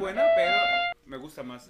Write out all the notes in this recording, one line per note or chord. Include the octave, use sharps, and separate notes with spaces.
E5
F5